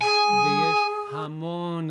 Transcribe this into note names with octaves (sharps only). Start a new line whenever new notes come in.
G#4 G#5